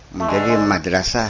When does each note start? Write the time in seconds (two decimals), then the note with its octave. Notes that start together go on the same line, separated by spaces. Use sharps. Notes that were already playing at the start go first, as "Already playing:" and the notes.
0.20 A3
0.28 D3 G#3
0.49 G#3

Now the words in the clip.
Menjadi madrasah